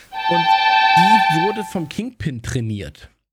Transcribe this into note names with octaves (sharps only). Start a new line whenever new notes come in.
G5 A5